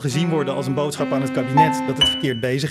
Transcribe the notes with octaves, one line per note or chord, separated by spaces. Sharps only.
F#3
C4
A5
F#7